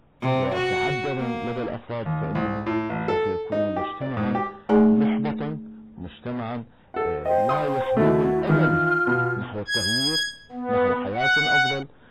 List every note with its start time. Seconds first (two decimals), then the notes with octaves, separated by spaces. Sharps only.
0.21 C3
0.54 F#4
1.18 A#3
2.06 D#2
2.35 C2
2.66 A2
2.89 A1
3.08 A4
3.52 D#4
3.76 G4
4.01 D5
4.17 G#2
4.35 G4
4.69 A3 D#4 G#4 D5 G#5 A#5
6.94 A4 F#5
7.25 C5 D#5 G5
7.49 C6 D#6
7.97 D#2 A3 E4 F#4
8.49 D#3 E3 F4 F6
9.07 B2
9.68 G#6
10.52 B3
11.14 F#5